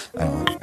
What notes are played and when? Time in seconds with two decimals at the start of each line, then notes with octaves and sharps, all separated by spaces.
0.14 B3
0.23 C#4
0.32 D#4
0.41 F4